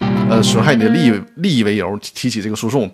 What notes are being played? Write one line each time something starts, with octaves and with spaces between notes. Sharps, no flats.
C2 A#2 G3 G4
E4
E4
C4
A#3
A3
A#3